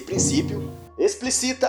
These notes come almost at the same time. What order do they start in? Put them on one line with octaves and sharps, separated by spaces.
B2 F#2 D3